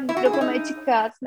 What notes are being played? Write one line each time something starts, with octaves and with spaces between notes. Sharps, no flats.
E4
F#4
G#4
E4
D#4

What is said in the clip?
mikrofonu açık kalsın.